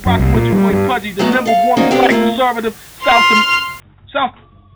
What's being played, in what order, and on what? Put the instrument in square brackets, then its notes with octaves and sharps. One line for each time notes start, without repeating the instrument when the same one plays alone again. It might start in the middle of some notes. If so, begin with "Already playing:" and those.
[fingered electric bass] F#2
C2
A#2
G3
G2
[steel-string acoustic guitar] F#3 G#3 A3 B3 F#4
D#5
A4 F5
A#3 C#4 D#4 F#4 C5 D5
B2 B3 C4 D4 G4
A3 A#3 F4
[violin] C6 F6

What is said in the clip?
rocking with your boy Pudgy, the number one black conservative South South